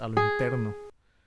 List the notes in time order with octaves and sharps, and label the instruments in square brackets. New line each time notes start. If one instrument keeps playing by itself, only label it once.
[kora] G#4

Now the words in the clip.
a lo interno.